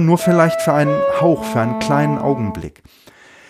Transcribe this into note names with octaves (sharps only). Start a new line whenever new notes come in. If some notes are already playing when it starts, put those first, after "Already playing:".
E5
C#5
A3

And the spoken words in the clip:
nur vielleicht für einen Hauch, für einen kleinen Augenblick.